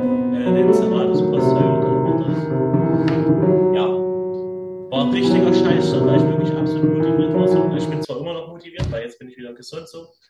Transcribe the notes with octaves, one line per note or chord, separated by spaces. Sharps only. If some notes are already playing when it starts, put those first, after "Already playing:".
Already playing: B3 C4 D#4
F#3
G3
A3
F#3
D#3
C3
D#3
C3
E3
D#3
C3
D#3
E3
D#3
E3
D#3
E3
D#3
G3
F#3
B3
G3
E3
F#3
E3
D#3
C3
C3
D#3
D#3
D#3
D#3
E3
D#3
F#3
E3
D#3